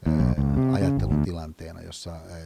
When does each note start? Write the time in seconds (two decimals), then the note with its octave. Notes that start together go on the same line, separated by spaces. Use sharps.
0.06 D#2
0.20 B1
0.38 C#2
0.57 C3
0.81 C#3
0.97 G#1
1.11 D2